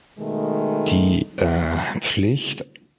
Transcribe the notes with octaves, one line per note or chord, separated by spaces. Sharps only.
B2 D#3 G#3 A3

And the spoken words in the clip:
die äh, Pflicht,